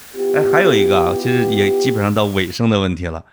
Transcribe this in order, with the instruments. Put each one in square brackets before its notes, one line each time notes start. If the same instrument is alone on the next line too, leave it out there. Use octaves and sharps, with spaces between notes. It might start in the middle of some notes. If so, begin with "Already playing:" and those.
[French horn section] B3 E4 F4 G4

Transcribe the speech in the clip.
哎，还有一个啊，其实也基本上到尾声的问题了。